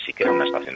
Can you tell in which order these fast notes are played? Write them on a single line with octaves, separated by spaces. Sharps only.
B4 C#4 F4